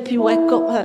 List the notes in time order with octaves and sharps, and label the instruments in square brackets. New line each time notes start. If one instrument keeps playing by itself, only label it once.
[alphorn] E4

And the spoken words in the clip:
più, ecco, eh,